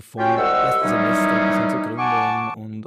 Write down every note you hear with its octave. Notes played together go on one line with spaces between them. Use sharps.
C#4 F4 F#4 G5
C2 G#3 F#5 E6
E3 F#3 G3 A#3 C#4 D#4
F#5 G#5 A5 C#6 D6